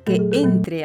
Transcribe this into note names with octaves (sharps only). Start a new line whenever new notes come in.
A#2 F#3 A3 A4
G#4
A4
A#2 F#3 A3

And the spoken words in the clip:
que entre